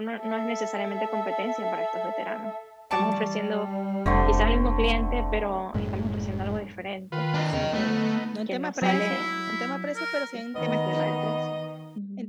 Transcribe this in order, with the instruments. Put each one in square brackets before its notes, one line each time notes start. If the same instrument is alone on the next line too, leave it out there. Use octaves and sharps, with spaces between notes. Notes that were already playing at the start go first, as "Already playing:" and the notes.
[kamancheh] A4 E5
[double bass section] G3 [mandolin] D5 A5 C#6
[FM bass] F1 [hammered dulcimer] D3 A3 C4
[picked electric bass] F#1 F#2 A2 G#3
[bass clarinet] D#3 [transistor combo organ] F4 B4
[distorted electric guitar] D4 D#5
[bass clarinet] E2 [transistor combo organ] C#3 [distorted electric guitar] A#4 D#5
[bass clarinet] G#3 [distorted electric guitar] A3 [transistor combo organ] B3 D#4
[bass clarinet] D3
[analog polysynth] F#3 [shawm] E4
[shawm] A#4
[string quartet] D#3 [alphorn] B3 [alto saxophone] D#5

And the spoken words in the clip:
no, no, es necesariamente competencia para estos veteranos. Estamos ofreciendo quizás el mismo cliente, pero estamos ofreciendo algo diferente. Sí. Eh, no en tema precio, en tema precios, pero sí en tema estilo. Tema de precio. En